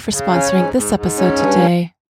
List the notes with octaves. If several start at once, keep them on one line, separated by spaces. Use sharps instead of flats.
C#3
C#4
G#2
G#2
G#2
C#4
G2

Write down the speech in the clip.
for sponsoring this episode today.